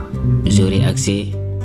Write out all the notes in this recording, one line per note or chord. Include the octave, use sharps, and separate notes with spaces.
B2
G2
G#2
C3